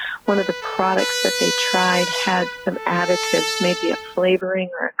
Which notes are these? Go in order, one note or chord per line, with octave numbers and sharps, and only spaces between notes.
B4
A4
B4
A4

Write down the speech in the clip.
one of the products that they tried had some additives, maybe a flavoring or a